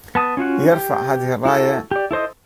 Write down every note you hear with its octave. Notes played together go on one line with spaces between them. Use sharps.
B3 A5 D#6
C#4 F4 F#4 F#5
G4
E4 F#4 A4
G4 D5
E4 A4 C5 D#5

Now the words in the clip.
يرفع هذه الراية